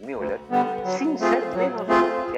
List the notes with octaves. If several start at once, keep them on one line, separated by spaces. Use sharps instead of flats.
D2
D3 G3 B3
F#3
A3 C4 F4 G#4
F#3
A3 C4 F4 G#4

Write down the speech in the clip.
Müller, sin ser menos que